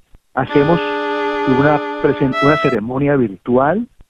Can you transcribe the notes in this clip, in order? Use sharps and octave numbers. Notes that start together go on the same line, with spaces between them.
D4 G#4
E5